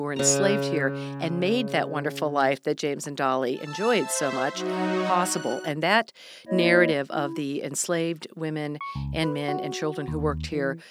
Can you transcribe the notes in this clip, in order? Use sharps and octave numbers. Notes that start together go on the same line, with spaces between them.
C#3 A#5
A5 E6
C5 E5
F#3 D#4 F#4
F#6
A#3 E4 C#5 D#5
E4
C#6
C#2
B4
F#4
D#2
E3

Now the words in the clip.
were enslaved here and made that wonderful life that James and Dolley enjoyed so much possible. And that narrative of the enslaved women and men and children who worked here